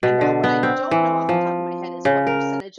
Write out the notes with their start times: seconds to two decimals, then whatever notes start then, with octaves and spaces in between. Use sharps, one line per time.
0.03 B2
0.21 D3
0.44 B3
0.63 C4
0.91 E3
1.29 F3
2.05 C#3
2.27 A#4